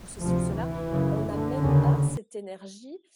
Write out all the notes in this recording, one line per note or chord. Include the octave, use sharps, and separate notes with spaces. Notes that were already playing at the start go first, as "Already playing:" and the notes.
D2 C3 F3
E3
F#2 C#3
D3
D#2 C#3